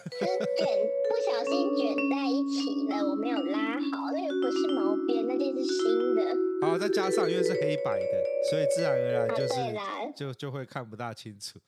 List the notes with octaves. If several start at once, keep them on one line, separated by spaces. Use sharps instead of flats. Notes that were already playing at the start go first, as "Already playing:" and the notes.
B4
C#5
B4
C#5
A4
C#4
D4
C#4
D4
E4
D4
C#4
F#4
E4
D4
E4
F#4
E4
F#4
E4
G4
A4
B4
A4
B4
B4
C#5
C#5
D5
C#5
D5
C#5
C#5
B4
A4
B4